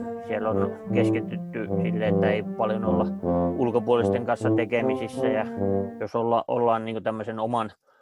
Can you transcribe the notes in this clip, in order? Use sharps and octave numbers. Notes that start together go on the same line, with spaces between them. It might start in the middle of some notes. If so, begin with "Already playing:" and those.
Already playing: A#3
G2 A3
A2 G3
F3
G2 F3
G2 F3
G3
F2
F2 A3
G2
A2
C3 C4
C3 A#3
G2